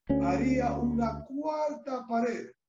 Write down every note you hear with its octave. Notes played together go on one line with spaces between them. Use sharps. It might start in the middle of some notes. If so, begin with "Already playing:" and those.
D2 C#4